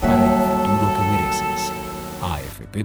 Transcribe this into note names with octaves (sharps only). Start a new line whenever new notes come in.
D#2 F#3 G3 A#3 A4 E5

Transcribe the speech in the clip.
para el futuro que mereces. AFP